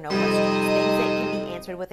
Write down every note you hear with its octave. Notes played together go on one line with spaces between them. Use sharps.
F2 C3 G3 D#4 D#5 D#6